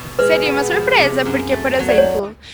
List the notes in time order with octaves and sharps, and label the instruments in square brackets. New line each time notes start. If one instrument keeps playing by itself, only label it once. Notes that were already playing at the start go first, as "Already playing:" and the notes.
Already playing: [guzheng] B2
[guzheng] G#3 [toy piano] B4
[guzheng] B3
F3
C3
F#2
A3
F#3
[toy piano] D5
C#5